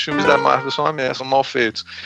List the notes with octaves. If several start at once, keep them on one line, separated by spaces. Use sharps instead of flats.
D4
G3
B4
A#4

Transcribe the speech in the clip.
filmes da Marvel são uma merda, são mal feitos.